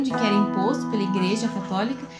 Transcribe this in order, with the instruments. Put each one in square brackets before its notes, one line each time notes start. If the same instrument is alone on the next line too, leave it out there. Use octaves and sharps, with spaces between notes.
[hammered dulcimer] E3 B3